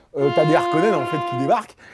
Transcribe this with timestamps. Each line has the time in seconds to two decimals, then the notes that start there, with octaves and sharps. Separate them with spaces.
0.19 F4
0.97 F4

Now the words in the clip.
euh, t'as des Harkonnen en fait qui débarquent